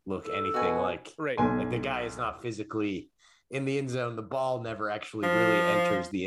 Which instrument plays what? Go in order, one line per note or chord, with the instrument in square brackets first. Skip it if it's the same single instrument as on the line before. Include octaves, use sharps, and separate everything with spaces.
[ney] A4
[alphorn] B2 [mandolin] F#4 G#5
[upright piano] B1 G#5 C6
[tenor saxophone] F3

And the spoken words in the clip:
look anything like Right. like the guy is not physically in the end zone. The ball never actually really enters the